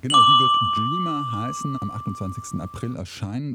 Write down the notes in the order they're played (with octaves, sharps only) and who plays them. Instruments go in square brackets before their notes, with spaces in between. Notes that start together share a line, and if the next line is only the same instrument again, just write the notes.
[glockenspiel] D6 F#7